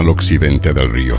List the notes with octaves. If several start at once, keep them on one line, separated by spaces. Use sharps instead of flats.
F#2